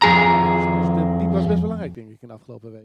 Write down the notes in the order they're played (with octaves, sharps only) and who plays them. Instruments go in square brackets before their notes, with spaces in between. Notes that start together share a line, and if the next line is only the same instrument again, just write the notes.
[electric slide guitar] F2 G#4 A#5